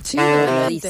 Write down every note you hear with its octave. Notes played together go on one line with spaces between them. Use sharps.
D3
C3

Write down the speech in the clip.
que Sí, es algo que lo totalmente.